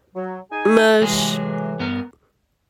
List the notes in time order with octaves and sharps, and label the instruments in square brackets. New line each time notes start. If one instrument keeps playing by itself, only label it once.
[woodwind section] F#3
D#4 G#4 G#5
[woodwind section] A2 C3 E3 [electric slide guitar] F#3 G#3 G#4
[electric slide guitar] G2 B3 A#4